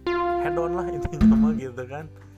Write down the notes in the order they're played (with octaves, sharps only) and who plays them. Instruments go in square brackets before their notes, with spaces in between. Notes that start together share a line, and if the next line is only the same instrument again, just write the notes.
[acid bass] F4
[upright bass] A3